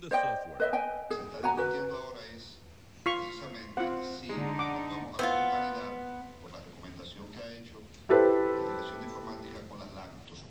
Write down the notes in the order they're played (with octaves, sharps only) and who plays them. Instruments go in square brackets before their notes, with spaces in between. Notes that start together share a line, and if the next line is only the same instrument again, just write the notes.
[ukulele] C5 D5 D#5 G5
B4 D#5 E5
D#5 G5 G#5
G#4
F#4 F#5 G#5 A#5
F#4 B4
[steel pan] F4 C#6 [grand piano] B6 C7 F7
[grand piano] C4 [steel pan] F4 F#5
[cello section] D3 D#4 [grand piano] G#3
[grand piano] F#5 [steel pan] D6
[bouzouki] B3 [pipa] C4 E4 F4
[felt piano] E4 G4 A4 B4 C5